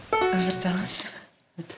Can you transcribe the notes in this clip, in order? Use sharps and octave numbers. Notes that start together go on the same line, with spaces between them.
A4
F#4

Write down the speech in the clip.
Vertel eens.